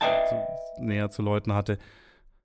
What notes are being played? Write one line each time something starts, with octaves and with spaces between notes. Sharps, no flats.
B4 C5 D#5 E5 G5 A5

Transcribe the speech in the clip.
zu, näher zu Leuten hatte.